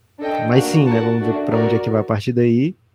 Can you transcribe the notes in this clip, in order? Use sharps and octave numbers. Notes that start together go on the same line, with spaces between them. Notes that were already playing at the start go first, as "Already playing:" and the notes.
D4 A4 D#5 G5
A#3 D4 F#4
F#4 A#4 F#5 A5
A3 D4 F#4
F#4 A#4 D5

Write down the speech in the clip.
Mas sim, né? Vamos ver para onde é que vai a partir daí.